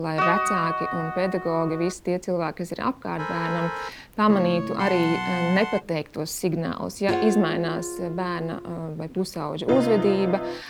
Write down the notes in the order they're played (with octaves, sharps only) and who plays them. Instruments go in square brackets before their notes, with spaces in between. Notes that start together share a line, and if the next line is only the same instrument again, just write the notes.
[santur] F#4 D#5
[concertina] A4 A#4 C5 G#5 B5
[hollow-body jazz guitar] C#2 A2 [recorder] C#5
[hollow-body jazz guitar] B1 [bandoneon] F#5 C6 [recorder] A5
[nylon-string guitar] F4 G#4 C5 C#5 F#5
[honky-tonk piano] C3 D#4 F4 B4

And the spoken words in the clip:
lai vecāki un pedagogi, visi tie cilvēki, kas ir apkārt bērnam, pamanītu arī eh, nepateiktos signālus, ja izmainās bērna eh, vai pusē pusauģa uzvedība,